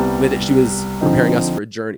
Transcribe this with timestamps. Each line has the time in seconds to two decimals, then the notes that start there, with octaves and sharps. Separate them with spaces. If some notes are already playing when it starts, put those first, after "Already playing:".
Already playing: C2 C3 G3 B3
1.01 D3 F3 C4 D#4